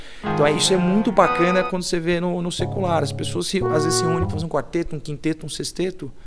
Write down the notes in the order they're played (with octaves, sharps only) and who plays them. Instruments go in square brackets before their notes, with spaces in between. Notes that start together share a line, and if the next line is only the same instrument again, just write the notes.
[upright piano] G#2 D#3 [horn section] F3 F4 G#4
[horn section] F3
[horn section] F3 B3 [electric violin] D#6
[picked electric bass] G#2 C#3
[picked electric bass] A#2 [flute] F#4
[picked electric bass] F2 G#2 G3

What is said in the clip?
Então é, isso é muito bacana quando você vê no, no secular. As pessoas se, às vezes se reúnem para fazer um quarteto, um quinteto, um sexteto,